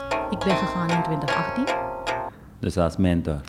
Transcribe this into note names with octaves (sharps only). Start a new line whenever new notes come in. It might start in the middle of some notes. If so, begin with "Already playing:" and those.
Already playing: C#4
C3 D#3 A3
C#4
C3 D#3 A3 C4
C3 F3 A#3
C3 F3 A#3 C#4
C3 F3 A#3
C3 F3 A#3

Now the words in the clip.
Ik ben gegaan in 2018 Dus als mentor.